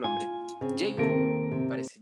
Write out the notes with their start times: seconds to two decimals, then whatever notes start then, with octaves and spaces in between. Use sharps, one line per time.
0.04 F4 G#5
0.61 C#3 C4
0.97 D#2 C3 A#3 A4 A#4
1.09 C4
1.52 C3